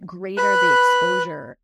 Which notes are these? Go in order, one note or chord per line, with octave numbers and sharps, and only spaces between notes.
B4 B5 F#6